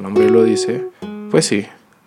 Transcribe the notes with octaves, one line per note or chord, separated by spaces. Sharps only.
F#4
G#3